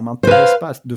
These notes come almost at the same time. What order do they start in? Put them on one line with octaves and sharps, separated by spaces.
C5 B4 F5